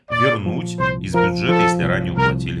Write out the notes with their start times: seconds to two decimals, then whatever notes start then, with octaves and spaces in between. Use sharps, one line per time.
0.10 A#2 D5
0.46 F3
0.79 C2 C5
1.14 F3 A#4
1.49 F3 A4
1.83 C2
2.17 C2 A#4